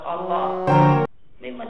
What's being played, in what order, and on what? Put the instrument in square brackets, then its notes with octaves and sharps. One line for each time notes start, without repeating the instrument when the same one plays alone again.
[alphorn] F#3
[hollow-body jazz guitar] D3 F3 [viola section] A#3 A#4 C#5 [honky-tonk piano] C5 G5